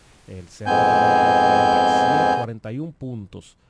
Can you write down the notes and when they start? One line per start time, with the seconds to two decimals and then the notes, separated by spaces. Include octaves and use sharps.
0.66 F2 G#2 B3 C4 G#5 G6